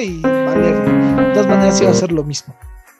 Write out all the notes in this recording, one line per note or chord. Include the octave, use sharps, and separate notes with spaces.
C4
G#3
C#3
C4
G3
A#2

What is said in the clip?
Y valerle. De todas maneras iba a ser lo mismo.